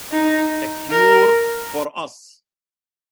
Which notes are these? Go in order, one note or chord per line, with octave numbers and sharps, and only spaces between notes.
D#4
A#4